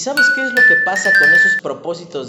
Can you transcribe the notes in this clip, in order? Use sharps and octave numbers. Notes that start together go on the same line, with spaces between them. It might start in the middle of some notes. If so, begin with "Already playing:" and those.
F#6
A6
A#6
A6
G6
A6
A6